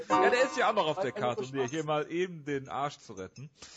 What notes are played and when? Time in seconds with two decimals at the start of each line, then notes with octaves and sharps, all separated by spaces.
0.10 C5 F#5 A#5 D6